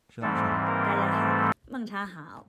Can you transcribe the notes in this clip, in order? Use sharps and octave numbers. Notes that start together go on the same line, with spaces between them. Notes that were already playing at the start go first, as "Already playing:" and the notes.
G#2 E3 G3 A3 C4 A4
A#3 A#4
A3 A4